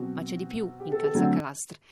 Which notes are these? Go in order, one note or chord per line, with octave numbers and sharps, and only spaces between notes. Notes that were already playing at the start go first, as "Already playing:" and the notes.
Already playing: B2 F#3 C4 F#4
G4
A4
A4
D3 F#3 A3 C4 A4